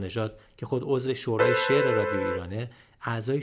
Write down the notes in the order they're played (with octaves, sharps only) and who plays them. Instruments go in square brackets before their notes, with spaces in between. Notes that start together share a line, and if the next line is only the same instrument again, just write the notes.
[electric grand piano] A4 B4 C5